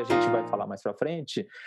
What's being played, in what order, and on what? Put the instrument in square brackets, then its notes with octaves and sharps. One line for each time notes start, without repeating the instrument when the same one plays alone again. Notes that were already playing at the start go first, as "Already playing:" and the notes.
Already playing: [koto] C4
[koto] A#2 F3 A#3 D#4 [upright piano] F4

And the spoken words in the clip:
a gente vai falar mais para frente,